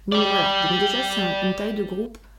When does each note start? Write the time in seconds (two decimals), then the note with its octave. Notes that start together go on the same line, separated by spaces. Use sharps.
0.12 G4 D5